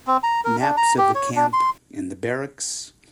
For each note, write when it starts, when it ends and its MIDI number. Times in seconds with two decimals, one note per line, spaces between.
0.07 0.17 60
0.23 0.41 82
0.44 0.57 70
0.62 0.76 62
0.77 0.94 82
0.98 1.12 67
1.15 1.30 73
1.36 1.47 62
1.53 1.70 84